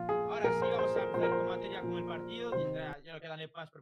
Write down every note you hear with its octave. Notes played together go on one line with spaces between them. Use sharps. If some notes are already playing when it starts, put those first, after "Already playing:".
Already playing: A#2 F3 F4
G#4
A#2 F3 A#4
C5
C5
A#4
A#2 F3 C5
A#4
C5
A#2 F3
C3 D#3 C5